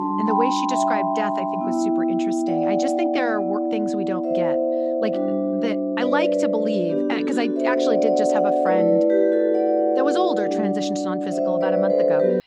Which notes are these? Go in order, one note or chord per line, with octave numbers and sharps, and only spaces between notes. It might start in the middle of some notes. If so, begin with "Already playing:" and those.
Already playing: G3 D4 F#4 A5 C6
G5 B5
E5 G5
B3 E4
D5 F#5
B3 E4
C5 E5
G3 D4 F#4
B4 D5
B3 D4 F#4 G4
F#4 A4
F#4 A4
C5 E5
D5 F#5
D5 F#5
D5 F#5
A3 E4 B4 D5
B4 D5
G4 B4
F#4 A4
D5 F#5
G3 D4 F#4
C5 E5
B4 D5
A4 C5
F#3 B3 F#4 G4 B4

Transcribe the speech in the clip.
And the way she described death i think was super interesting. I just think there are wor- things we don't get. Like that i like to believe eh, because i actually did just have a friend that was older transitioned to non-physical about a month ago.